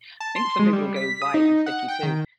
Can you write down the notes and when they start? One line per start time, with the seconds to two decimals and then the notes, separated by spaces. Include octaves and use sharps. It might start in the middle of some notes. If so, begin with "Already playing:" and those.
0.20 A5
0.36 C6
0.59 G#3
0.73 G3
0.96 B6
1.22 D#6
1.34 D#4
1.66 F#5
1.88 G5
2.03 D#3